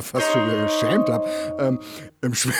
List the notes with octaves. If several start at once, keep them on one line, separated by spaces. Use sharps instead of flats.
D#4 C5 C#5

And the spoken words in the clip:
fast schon wieder geschämt habe. Ähm, im,